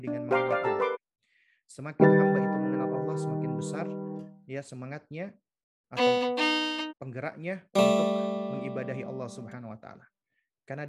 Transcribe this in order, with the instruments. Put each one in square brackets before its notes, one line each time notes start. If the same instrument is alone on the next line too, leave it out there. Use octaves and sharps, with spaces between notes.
[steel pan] D4
G4 C5 F5 A#5 C6 D6
C5 D5 F5
G4 A4 A5 A#5 E6
A#4 B4 C6 D6
[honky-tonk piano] D#3 G3 B4 A6
[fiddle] B3
D#4
[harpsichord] G3 A3